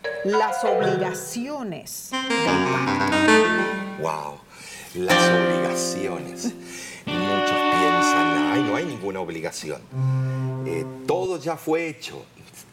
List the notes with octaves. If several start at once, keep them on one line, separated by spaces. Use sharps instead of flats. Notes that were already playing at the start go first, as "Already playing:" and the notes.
A#4 C#5 D5 G#6
F#5 B5 F6 F#6
C5 F5
A4 B4 C5 D#5 F#5 G5
C3 D#3 G3 F#4 G#4
C4
A#3
F#2
C3
G2
G2
D#4
A3
F3
G3
F3 C4 G4 D5 G5
D4 F#4
C3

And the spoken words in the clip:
Las obligaciones del pacto. Wow, las obligaciones. Muchos piensan, ay, no hay ninguna obligación eh, todo ya fue hecho.